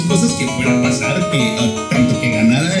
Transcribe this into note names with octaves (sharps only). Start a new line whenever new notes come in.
C#4
C#4
E4
B2
C#4
D#4
D#4
A3
F#4
D#4
D#3
D#4
D#4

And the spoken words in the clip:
cosas que fuera a pasar, que eh, tanto que ganara